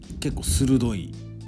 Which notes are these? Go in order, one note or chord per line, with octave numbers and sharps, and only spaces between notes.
D#3
D#3
E2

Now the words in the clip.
結構鋭い